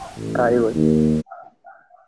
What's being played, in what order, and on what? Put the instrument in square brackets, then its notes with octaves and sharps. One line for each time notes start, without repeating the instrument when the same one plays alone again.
[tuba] A1
D#2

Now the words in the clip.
Ay, güey.